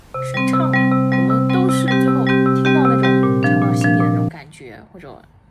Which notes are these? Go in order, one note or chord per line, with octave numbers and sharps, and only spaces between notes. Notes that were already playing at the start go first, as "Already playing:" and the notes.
C3
G3 C4
C3
G3 C4
C3
G3 C4
C3
G3 C4
C3
G3 C4 G4
C3
G3 C4 G4
C3
G3 C4 G4
C3
G3 C4 G4
A#2
F3 D4
A#2
F3 D4
A#2